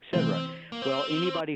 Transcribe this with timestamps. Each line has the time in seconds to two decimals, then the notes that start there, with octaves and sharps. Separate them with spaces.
0.13 C3 E3 A3 C4 E4
0.72 A#3
0.82 C4